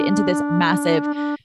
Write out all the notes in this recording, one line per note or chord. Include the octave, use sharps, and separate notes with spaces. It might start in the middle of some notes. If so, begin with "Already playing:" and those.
Already playing: D4
D4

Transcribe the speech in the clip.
into this massive,